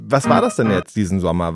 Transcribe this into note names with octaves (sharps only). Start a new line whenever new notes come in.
A#2 G3 A#3 D#5
C3 G3 D4 D#5